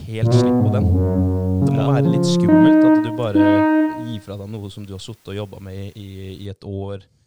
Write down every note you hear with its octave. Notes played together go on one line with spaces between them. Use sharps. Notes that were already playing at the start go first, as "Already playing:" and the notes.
A#2
B2
G#2
F2
F#2
F#2
C#3
F3
D#4
D#4